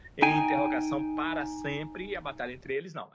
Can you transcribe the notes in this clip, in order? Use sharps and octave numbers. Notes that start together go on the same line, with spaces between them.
D#4 G5 G#5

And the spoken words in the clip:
em interrogação para sempre e a batalha entre eles não.